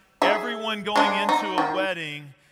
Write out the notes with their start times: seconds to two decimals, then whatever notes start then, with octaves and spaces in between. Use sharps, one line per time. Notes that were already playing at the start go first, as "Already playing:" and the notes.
0.22 G#4 E5
0.96 G#3 D4
1.29 D#4
1.58 D#3